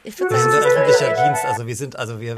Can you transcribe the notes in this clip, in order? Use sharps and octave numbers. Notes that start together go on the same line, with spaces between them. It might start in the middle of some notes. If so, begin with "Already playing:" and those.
F#4
A4
B4
C#5
B4
E5
F#5
A5